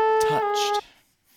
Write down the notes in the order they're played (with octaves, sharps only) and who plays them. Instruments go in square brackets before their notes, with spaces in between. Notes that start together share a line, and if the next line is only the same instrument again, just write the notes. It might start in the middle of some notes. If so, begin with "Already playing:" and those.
Already playing: [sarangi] A4
G#4